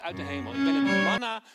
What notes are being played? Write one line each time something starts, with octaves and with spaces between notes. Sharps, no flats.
F#2
C#4
G3 C#5